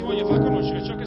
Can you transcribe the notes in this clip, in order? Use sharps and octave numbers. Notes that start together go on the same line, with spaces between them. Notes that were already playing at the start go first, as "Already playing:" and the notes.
Already playing: D#2 D#3 F#3 A#3
G#3
C#2 C3 D#3